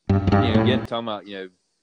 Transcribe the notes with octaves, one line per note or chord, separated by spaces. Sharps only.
G2
F2
G2
A2